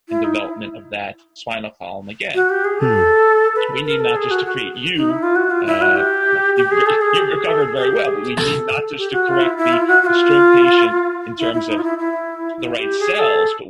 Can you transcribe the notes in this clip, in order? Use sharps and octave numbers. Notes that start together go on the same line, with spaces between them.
E4
D#4
E4
F#4
G4
G#4
A4
B4
A#4
A4
G#4
F#4
F#4
D#4
E4
F4
F#4
F4
E4
F#4
G4
G4
G#4
A4
G#4
G4
G#4
A4
G#4
G#4
G4
G#4
A4
G4
F#4
F4
E4
E4
F4
F#4
F#4
F4
E4
E4
D#4
F4
E4
E4
E4
G4
G#4
A4